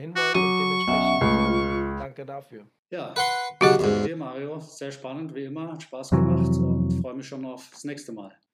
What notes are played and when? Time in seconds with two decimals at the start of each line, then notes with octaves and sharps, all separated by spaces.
0.16 F#4 D6
0.34 F#3 C#6 D#7
0.88 B1 C#4 E5 F#5
1.21 C#2 A3
1.45 F4
3.16 B4 F#5 C6
3.61 B1 C#3 F#4 G4 D#5 F#5
3.79 E2 G#2
6.12 F2 C3 E3 F#3